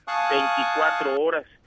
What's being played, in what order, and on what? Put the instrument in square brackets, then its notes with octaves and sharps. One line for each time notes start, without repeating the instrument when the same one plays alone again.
[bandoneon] F5 G#5 A5 C#6 D#6 F#6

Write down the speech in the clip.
24 horas